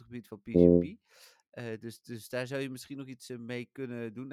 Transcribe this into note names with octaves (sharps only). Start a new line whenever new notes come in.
F2